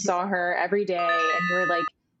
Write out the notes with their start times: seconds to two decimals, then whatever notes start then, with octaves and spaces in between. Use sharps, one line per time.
0.99 D#6
1.09 A6
1.19 E7
1.30 B6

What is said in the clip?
saw her every day and you were like,